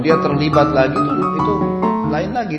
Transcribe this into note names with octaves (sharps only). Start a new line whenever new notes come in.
F#3 C#6 D#6
D#2
D#2 D6 E6
D3
D3 D#6
E6
F#3 C#6 D#6
D#2 B5 C#6
F#3
A3 A#5 C6
D#2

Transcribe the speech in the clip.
dia terlibat lagi itu itu lain lagi